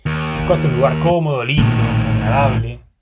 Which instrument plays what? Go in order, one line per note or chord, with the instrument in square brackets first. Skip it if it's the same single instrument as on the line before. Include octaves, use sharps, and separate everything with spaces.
[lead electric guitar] D#2
[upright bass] A#1 A#3 [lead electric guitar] A2 D#3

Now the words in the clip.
Buscaste un lugar cómodo, lindo, agradable,